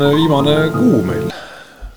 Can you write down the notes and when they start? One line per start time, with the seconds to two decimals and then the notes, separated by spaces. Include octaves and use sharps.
0.05 A2 F3 A#5
0.13 C6
0.22 A#5
0.30 C6
0.39 A2 F3 D#6
0.56 F6
0.74 A2 F3 D#6
1.08 A2 F3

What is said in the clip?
viimane kuu meil